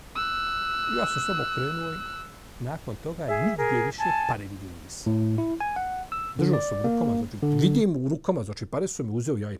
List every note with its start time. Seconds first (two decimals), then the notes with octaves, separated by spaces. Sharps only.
0.15 E6 F#6
3.28 G#4 E5
3.58 G#4 A#4
3.99 G#5 A5
5.06 A2
5.38 E4
5.60 G#5
5.76 F#5
6.12 E6
6.39 D3
6.53 D5
6.84 A#3
7.42 D3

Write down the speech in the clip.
ja sam samo krenuo i nakon toga nigdje više pare vidio nisam. Držao sam u rukama, znači vidim u rukama, znači pare su mi uzeo, ja ih